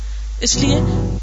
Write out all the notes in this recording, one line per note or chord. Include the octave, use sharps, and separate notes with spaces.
F1 A#1 G2 B2 E3 F#3